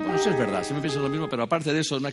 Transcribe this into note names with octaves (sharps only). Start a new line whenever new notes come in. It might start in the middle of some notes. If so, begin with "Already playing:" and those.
Already playing: D#4
G4
G#4
G#4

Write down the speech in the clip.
Bueno, eso es verdad, sí me piensan lo mismo, pero aparte de eso no hay